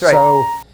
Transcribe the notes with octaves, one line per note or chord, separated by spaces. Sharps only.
A#5